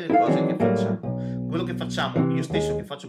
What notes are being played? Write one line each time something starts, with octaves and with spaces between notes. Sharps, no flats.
E4 A4 F5
D#3 E3 F#3 G#3 C4 D4
A2 F#3 G3 A3 A#3
B1
C3 E3
D#2 G#3